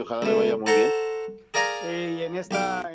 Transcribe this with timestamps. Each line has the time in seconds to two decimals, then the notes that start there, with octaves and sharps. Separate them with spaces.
0.22 C#2 A3
0.66 A4 C5 F#5 A#5 C6 C#6
1.54 G#4 A#4 D5 F5 G#5 A#5
2.51 B1 G4 F5 D6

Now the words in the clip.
ojalá le vaya muy bien. Sí, en, esta,